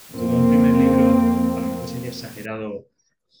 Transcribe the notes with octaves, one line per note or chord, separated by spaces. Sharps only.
F2 A#3 C4